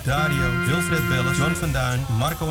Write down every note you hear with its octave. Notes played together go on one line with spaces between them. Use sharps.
F3 F4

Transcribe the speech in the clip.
Dario, Wilfred Belles, John van Duin, Marco